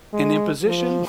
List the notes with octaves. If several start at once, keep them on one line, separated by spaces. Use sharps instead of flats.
G#3
F3